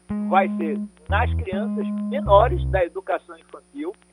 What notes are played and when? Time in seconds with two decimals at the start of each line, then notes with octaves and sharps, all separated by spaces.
0.10 G#3
1.10 E2
1.53 G#3
2.26 C2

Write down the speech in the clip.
vai ser nas crianças menores da educação infantil.